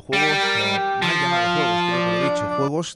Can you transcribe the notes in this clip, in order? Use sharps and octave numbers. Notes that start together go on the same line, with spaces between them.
G3 G4
A#4
G4
F3 A5
F5
A5
D5
D4
D5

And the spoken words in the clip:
juegos eh, mal llamados juegos, creo que lo he dicho, juegos